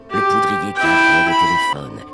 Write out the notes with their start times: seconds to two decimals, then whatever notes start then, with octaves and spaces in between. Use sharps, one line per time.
0.11 G4
0.76 E4 G5
1.30 B5